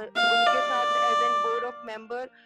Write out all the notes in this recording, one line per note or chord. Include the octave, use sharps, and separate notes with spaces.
F5
D5